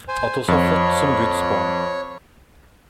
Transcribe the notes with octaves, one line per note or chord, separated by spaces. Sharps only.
C5 G#5
F2 C#5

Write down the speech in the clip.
at oss har fått som Guds barn.